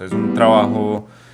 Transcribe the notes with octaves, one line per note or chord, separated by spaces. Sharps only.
E2 G3 A#3 B3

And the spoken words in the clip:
Es un trabajo